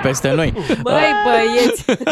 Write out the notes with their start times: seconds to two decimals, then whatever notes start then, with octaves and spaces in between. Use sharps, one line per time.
0.97 G#4